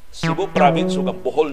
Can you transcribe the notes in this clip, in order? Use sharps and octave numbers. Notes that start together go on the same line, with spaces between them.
E3
F#3
E3
F#3